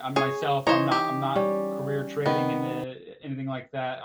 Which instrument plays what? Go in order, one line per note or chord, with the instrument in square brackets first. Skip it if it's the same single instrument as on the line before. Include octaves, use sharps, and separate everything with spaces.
[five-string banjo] G#4 G#5 [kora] C#5
[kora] E3 D#4 C#5 [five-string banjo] C5 A#5
[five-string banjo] G4
[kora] G3 C#4
[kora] D#3 [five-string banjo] B3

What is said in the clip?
I'm myself, I'm not, I'm not career trading into anything like that.